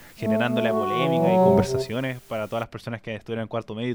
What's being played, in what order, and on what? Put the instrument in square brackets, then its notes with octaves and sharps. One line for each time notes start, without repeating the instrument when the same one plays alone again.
[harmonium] A3
A3
F#4
E3
F#3
C3
C3